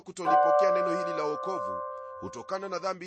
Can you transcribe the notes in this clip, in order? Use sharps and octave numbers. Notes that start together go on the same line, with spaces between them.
C5 D5 F#5